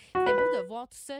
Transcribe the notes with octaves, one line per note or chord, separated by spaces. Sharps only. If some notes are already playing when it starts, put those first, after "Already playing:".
F#4
B4
B4